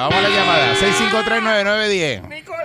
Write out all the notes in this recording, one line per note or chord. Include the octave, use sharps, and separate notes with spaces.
G4 F#5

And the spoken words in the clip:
Vamos a la llamada. 6539910.